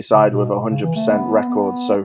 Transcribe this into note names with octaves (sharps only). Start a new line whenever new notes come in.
C#3
B2
C#3
E3
A3
B3
B3